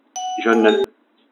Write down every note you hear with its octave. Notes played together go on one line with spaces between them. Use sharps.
F#5
G#5
G4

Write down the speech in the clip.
yo no